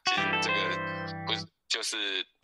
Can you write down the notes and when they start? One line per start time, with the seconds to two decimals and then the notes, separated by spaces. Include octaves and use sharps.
0.07 F#4
0.17 G2 E3 G3 G4
0.33 A4
0.49 C5